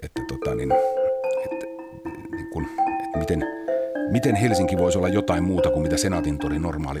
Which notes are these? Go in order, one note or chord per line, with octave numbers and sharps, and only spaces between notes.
E4
A4
C5 G5
C5
C5 A5
A#5
E4 A5
E4 A#5
E4 A#5
E4
E4
G5
E4 A5
A4 E5
E4 D5
C5 E5
D4 D5
E5
D4
F5
C5 G5
C5
D4
D4
C5 A#5
D4
D4 A#5
D4 A#5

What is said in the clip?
et, tota, niin, et, niin kuin, et miten, miten Helsinki voisi olla jotain muuta kuin mitä Senaatin tori normaali